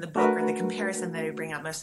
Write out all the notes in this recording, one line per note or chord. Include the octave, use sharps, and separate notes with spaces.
A3 D4 F#4 A#4 B4